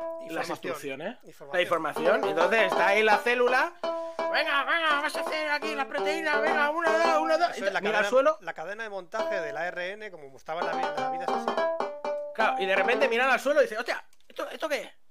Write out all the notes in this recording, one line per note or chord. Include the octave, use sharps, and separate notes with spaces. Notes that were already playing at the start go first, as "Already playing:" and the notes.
Already playing: E4
A#3
A3
G3
D4
E4
F4
E4
D4
F4
E4
E4
F4
E4
F4
A3
G3
A3
C4
A#3
A3
C4
E4
D4
C4
D4
C4
C4
A#3
F4
E4
D4
D4
C4
C4
A#3
A3
A#3